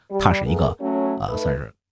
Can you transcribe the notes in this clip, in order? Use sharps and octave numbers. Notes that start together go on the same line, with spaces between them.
G3
A3 B3 G#4 A#4
F#3 A3 C#4
A3 D#4 B4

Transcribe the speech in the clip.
他是一个呃，算是